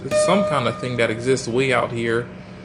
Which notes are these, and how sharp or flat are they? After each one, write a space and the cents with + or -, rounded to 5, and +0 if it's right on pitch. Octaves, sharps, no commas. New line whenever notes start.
D#5 -35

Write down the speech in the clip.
It's some kind of thing that exists way out here,